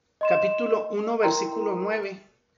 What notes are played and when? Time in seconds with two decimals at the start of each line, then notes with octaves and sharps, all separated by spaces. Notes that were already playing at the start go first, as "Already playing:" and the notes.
0.21 D#5 C6 E7
1.23 E4 A#4 G5 A#5 C6